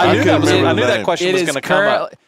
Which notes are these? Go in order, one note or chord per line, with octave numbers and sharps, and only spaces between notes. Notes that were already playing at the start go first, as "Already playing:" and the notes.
G#2